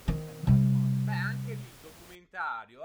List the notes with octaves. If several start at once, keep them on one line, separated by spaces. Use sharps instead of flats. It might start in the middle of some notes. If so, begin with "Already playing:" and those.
D#3 C4
C3 G3